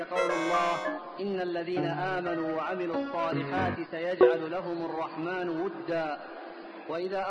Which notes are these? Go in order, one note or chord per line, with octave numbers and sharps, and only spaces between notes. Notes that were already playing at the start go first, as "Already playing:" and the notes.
A#4 B4 E5 C6
D#4 F#4 C5 D5
G#5 D6
D4 D#5
D3
D#5
C#4
C#3
G1
F#4 B4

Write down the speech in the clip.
قول الله إن الذين آمنوا وعملوا الصالحات سيجعل لهم الرحمن ودا. وإذا